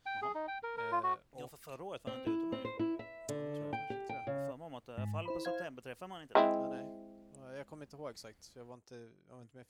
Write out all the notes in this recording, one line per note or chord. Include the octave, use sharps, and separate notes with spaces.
G5
G#4
D#4
G5
A#4
A#4
F4
F#4
C4
E4
C4
C5
E4
E5
D3
G5
G4
G5
C#3
G#2
E4 C5 B5
E4 C5 F5 G#6
G#3 C4 E4